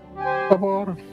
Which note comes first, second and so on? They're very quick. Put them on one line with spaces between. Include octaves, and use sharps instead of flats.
G4 G#5 C5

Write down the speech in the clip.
Por favor,